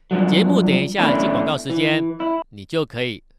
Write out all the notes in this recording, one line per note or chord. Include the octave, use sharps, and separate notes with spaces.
G2 F3 F#3
E2 D3 A3 C#4 E4
E3
E4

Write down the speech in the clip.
节目等一下进广告时间，你就可以